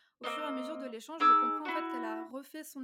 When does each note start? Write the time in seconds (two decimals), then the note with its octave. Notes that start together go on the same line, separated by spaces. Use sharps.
0.24 A#3 C4 D#5
1.20 D#4 G#4 D6 E6
1.65 E4 F#4